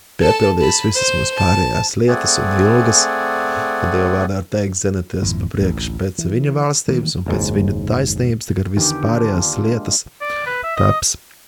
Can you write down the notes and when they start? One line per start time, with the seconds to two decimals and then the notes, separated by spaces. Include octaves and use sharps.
0.21 A4 A5
0.59 A5 B5
0.93 C5
1.36 A5
2.08 A3 C4 G#4 D5 F#5 G#5
5.22 G#1 F2 A#2 E3
5.61 A1 D2
6.18 E3
6.88 D#3 E3 G3 A#3
7.26 F#1 D#2 G#2
8.77 E2 D3 D#3 G4
9.06 A#3 D4 F4
9.56 G#3
10.21 D5
10.46 B4
10.63 E5
10.76 D#5